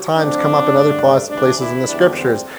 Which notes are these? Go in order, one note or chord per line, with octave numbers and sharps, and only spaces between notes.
A2 F3 C4 D4
G2 D3 A3
D2 C3 E3 D4
E4
E2 D3 G3 D4
C4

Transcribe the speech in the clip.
times come up in other places in the scriptures.